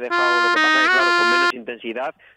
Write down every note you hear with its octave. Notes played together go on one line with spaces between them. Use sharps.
F4
D#4
F#4
F4